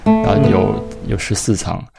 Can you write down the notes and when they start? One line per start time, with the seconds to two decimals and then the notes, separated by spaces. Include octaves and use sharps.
0.06 A3
0.44 B3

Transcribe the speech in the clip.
然后嗯。有有十四层，